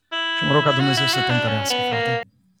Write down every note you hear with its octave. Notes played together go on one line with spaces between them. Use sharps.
E4
F#4
E4
F#4
D4
C#4
B3
A#3